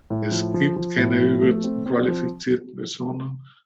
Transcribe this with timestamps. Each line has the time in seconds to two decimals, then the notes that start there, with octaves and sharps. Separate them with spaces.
0.10 A2
0.32 F3
0.54 F3
0.76 F3
0.98 A2
1.20 F3
1.42 A3
1.64 C4
1.85 C4
2.08 F3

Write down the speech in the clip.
es gibt keine überqualifizierten Personen,